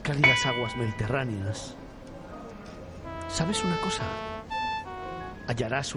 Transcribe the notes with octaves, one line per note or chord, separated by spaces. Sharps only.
B4 C#7
E4
A4
A3
A5
F#4